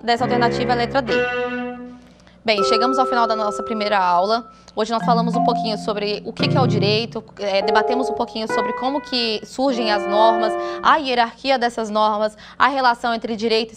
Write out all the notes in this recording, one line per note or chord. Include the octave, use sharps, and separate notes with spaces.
C#2
B3
G4 C5 E6
F3 A3
C4 F5 F#5
A#2 D3 F3 G3 C4
G#4 A4 D#5 F5 G#5
B4
G3 F4 D5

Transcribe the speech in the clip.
dessa alternativa é a letra D. Bem, chegamos ao final da nossa primeira aula. Hoje nós falamos um pouquinho sobre o que é o direito, é, debatemos um pouquinho sobre como que surgem as normas, a hierarquia dessas normas, a relação entre direito e